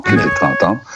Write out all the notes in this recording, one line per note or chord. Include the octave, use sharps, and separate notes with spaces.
F#4
G#4
C#5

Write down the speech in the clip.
plus Mais... de 30 ans,